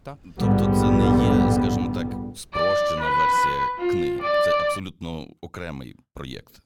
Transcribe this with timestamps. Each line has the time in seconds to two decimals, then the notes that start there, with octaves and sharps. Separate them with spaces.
0.38 A#1 F2 G#2 D3 G3 B3
2.53 D5
2.99 B4
3.78 F4
4.21 D5